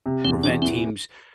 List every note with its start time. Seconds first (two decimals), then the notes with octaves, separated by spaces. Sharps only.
0.06 C3
0.24 E2 C4
0.43 E2 D4
0.62 E3 C4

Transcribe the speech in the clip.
prevent teams